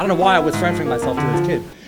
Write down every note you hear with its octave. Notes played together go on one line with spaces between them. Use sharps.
F#3
B3
E4
G#2
F3
A#3
F2
D3
F3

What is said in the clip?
don't know why I was transferring myself to this kid,